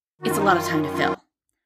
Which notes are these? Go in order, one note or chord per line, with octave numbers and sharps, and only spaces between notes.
F#2 D#3 F#4
F4
D#4
F4
F4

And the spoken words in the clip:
it's a lot of time to fill.